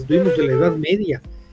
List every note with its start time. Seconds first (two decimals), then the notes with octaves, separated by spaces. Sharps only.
0.12 C5
0.25 B4
0.38 A#4
0.50 A4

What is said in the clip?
que tuvimos de la Edad Media,